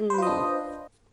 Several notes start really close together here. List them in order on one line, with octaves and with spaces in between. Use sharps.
C5 B4 F4 D#5 D4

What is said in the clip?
Mm,